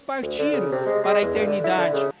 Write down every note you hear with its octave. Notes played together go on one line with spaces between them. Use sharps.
D2
D3
C#3
C3
G#3
G#3
E2
G2
D3
E4
D3
C#3